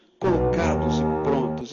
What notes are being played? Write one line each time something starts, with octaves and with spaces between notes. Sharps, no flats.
B1
D#2